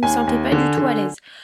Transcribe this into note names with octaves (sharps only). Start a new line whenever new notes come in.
D#2 G#5
D#2
D3
D3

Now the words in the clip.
m'y sentais pas du tout à l'aise.